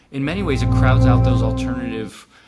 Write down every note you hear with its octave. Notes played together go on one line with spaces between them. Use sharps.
A#1 G2 C4